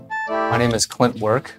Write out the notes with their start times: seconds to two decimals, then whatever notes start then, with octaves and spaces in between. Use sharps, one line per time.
0.10 A5
0.28 A3 E4 G4 D5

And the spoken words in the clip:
My name is Clint Work.